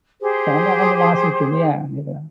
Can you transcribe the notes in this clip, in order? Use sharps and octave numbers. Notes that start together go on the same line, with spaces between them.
G4 G#4 C5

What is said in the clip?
Janganlah kamu mengasihi dunia gitu,